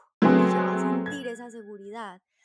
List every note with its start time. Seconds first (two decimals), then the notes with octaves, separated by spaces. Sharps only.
0.22 F#3 A3 B3 C4 G#4
1.06 G#6